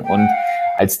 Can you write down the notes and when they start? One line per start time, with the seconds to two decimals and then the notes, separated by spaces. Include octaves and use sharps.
0.04 G5
0.17 F#5
0.29 F5